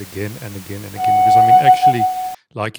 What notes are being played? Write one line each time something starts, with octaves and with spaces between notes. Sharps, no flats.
F#5